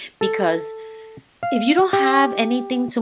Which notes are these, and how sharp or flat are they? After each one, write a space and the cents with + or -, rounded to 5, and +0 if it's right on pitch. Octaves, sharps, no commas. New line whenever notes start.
A4 +5
F5 -10
G4 +10